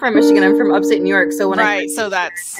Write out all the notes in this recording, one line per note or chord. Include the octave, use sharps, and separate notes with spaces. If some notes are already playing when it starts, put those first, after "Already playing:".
D4 A#4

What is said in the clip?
from Michigan. I'm from upstate New York. So when I right, so that's